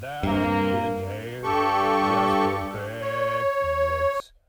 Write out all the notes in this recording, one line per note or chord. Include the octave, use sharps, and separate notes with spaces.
G2 A#3 C4
G2 G4 A4 C#6
C#5